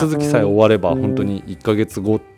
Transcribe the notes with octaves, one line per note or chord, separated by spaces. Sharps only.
D3
C3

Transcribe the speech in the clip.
手続きさえ終われば本当に1ヶ月後